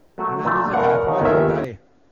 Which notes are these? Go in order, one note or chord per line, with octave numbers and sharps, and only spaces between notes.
F#3 A3 F#4
A#2 D3 A3
E2 B2 A#4 F5 F#5
D#2 D#3
G1 D#2 G#4 A#4 E5